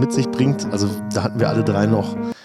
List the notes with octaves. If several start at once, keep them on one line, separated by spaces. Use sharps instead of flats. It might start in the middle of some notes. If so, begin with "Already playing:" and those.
Already playing: A#3
G3
G#2
G#2
G#2
G#2
D#3
G#2
A#3
A#3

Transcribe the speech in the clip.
mit sich bringt. Also da hatten wir alle drei noch